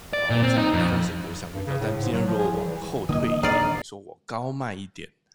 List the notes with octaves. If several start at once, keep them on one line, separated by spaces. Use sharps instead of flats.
D5
A#2
C4
D#4
F2
G2
C#3
A2
G#2
F#3
F3
G#4
C2
E3
D3 A#3 D#5
D#1 D4 D#4 D5 F5